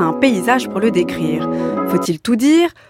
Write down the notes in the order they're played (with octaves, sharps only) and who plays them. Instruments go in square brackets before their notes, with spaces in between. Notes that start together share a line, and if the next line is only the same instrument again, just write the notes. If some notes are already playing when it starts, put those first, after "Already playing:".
Already playing: [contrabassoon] B2 [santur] C#4 E4 F#4 G#4 B4
[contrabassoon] G#2
E2
F#2
E2
[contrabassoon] E2 [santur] G#4 C#5
[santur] F#4 B4
[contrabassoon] G#2
[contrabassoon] F#2 [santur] E4 G#4
[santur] E4